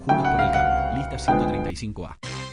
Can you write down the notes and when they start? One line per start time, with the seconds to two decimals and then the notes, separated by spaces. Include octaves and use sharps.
0.09 C#3 F#3 A3 G5
0.25 F#5
0.39 F5
0.54 F#5
1.28 D3 F3 G#3 B3 G5